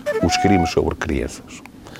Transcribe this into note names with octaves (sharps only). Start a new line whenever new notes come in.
D5
A4
E5
F#5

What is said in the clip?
os crimes sobre crianças.